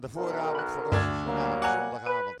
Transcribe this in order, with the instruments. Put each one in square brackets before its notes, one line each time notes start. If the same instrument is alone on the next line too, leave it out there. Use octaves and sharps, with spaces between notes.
[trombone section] B1 A#4
[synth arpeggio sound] B5 F#6
[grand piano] D2 D4 G#6 [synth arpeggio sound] G2
[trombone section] F#3 G3 A#3
[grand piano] F#5 G#5 F#6 [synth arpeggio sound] A#5 D6
[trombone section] B4 [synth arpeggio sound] D#7